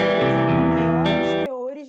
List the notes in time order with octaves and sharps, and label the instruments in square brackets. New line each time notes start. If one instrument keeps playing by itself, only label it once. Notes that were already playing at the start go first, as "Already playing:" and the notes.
Already playing: [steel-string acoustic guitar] E3 [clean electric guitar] G3
[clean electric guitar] C3
E2
E2
G3